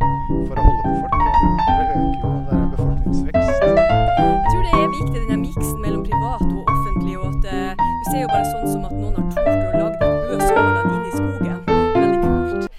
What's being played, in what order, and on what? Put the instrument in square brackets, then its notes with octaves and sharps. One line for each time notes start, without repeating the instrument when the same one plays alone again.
[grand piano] C#2 A#5
C#3 E3 G3
D2 A5
C#3 E3 G3 G5
D2 C#6
A#5
A5
A#5
D3 F3
A5
F2 G5
C#3 E3
C#2
C#3 F3
C#2
C#3 F3
F2 E5
C#5
E3 G3 D5
E5
A2 F5
F5
E3 G3 G5
A2 A#5
E3 G3 C#6
C#2
C#3 F3
D2
C#3 E3 G3
C#2 A#5
C#3 F3
C#2 C#6
C#3 F3
C#2
C#3 G3
E2 A#5
D3 F3 G5
G5
D2 F5
D3 G3
G2
F3
D5
G2 E5
E3 G3 E5
D2 D5
D3 G3
G4
A4
G2 A#4
F3
G2
F3
E2 A4
C#3 G3 F4
E2
G3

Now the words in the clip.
for å holde på folk. for det øker jo, det er befolkningsvekst. Jeg tror det er viktig denne miksen mellom privat og offentlig. og at eh, Du ser jo bare sånn som at noen har tort å lage et Bø sommerland inne i skogen. Det er veldig kult.